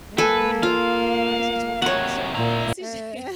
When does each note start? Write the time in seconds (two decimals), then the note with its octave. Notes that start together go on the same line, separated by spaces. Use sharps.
0.18 A#3 A4 B4 G#5
0.63 F4 F5
1.82 C3 F#3 C#5 F#5
2.35 A#2 E4 A#5